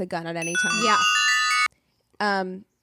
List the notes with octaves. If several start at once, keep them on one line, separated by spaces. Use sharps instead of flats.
E7
F#6
D6
D#6
F7
A6
B6
C#7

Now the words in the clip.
a gun at any time. Yeah. Um,